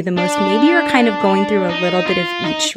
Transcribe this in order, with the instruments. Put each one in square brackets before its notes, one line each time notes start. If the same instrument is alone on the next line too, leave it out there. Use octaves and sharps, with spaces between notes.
[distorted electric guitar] D4
D#4
F4
D#4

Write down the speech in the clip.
the most. Maybe you're kind of going through a little bit of each